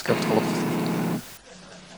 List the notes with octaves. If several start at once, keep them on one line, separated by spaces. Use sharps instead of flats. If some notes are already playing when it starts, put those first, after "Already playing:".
B2 D#3 F3 G#3 A3